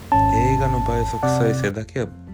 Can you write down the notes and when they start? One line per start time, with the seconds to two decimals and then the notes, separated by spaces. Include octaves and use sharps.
0.12 G#1 C#4 A5
1.23 C3 D5 F#5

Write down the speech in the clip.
映画の倍速再生だけは